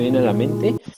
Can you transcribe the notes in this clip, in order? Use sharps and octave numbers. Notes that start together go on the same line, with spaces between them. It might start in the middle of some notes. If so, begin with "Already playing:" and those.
Already playing: A#2 E3
G#3
G#3
E3